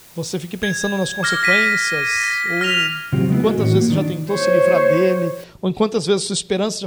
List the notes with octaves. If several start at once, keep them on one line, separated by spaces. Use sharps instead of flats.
G#6
D6 F6 A#6
F6 A#6 B6 D#7
A#6
F6 A#6 B6 F7
C#3 F#3 C4 F4 G4
G#3 B3 E4
G#3 F#4 G#4 A#4 D#5
A2 E3 C#4 F#4
A#3
D#3 D4
C5 C#5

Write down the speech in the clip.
você fique pensando nas consequências, ou quantas vezes você já tentou se livrar dele, ou em quantas vezes sua esperança já